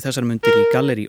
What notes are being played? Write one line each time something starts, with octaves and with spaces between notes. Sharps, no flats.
A#4